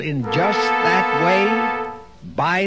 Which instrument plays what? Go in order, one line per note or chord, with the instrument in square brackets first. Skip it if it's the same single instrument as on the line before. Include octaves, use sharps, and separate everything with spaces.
[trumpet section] A#3 B3 A4